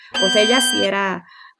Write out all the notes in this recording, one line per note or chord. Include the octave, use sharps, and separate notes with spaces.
B3 G6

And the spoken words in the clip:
O sea, ella sí era,